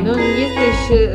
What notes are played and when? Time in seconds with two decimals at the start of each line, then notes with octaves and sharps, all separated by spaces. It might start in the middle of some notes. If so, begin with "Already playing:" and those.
0.17 E4 G#4 B4 D5 A#5
0.57 C#4 E4 A#4 C5